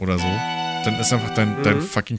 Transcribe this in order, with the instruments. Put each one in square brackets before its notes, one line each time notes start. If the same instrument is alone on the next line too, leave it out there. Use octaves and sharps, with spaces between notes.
[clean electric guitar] E2 B3 E4 [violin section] F#5 [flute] A5
[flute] G4